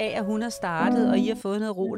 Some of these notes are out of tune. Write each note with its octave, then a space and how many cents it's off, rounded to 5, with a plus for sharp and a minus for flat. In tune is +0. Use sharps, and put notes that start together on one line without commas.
C#5 +0 E5 +10
G#3 +0 B3 +0 D4 -10